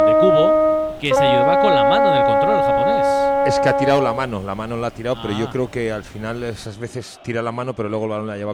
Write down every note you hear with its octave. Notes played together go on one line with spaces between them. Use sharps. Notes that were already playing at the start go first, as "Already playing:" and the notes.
Already playing: D#4
C4
C#4